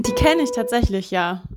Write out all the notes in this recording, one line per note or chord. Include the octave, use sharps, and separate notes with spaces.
B4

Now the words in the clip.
Die kenne ich tatsächlich, ja.